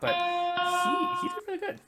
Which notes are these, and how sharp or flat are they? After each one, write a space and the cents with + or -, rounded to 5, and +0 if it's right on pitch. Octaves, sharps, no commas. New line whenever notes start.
F4 +5
F4 +40